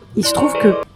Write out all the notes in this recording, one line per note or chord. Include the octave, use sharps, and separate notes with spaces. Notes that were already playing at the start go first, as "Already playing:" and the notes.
E4 D5 C6
C5 G#5 A#5 C6 C#6
G#4 A4 B4 C5 D5 G#5
D#5 D6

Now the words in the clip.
il se trouve que